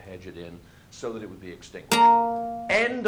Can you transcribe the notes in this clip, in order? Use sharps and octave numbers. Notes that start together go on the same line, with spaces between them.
A#3 A#5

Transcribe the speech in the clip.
hedge it in so that it would be extinguished. End